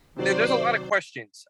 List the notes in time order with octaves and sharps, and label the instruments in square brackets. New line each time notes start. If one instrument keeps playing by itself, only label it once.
[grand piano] C3 D#3 F#3 [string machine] C5 D5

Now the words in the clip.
There's a lot of questions.